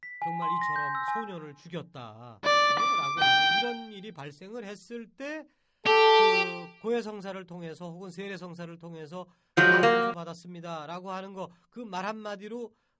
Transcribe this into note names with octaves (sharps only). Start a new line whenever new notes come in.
B6
G#5
C6
A#6
G6
E6
G#5
D5
D6
G5
G4 A4
F3 F#3 G#3 G6
A#3 D6